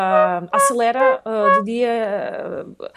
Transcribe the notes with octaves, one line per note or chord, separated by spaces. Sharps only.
D#5
C#5
C5
C#5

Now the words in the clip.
acelera de dia,